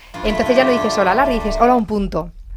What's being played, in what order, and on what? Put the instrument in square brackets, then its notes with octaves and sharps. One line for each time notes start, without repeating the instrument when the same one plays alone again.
[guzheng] G2 F4
A3 E4
F4
D3 F4
G4
G2
A4
G2 F4
A3
G2
A3
A#3
A#3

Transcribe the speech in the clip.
Entonces ya no dices hola Larry, dices hola un punto.